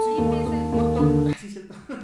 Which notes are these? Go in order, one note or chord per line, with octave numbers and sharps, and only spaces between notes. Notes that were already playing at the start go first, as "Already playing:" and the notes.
Already playing: A4 A5
D#2
D#2
D#2
D3